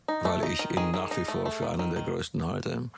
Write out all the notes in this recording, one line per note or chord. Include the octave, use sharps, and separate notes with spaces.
D#4
A3
D#4
D#3
D#3 G#4
D#3
D#4
A3
A3
D#3
D#3
D#3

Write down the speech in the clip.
weil ich ihn nach wie vor für einen der größten halte.